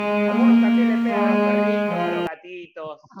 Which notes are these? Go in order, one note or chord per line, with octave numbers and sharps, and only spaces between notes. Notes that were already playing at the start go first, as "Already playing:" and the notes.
Already playing: G#3
A#3
G#3
F3